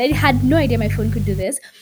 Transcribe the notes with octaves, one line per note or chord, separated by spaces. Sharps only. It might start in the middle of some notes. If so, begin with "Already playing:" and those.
G1 G#2